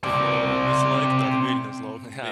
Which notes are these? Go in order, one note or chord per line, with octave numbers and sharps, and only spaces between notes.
C4 D5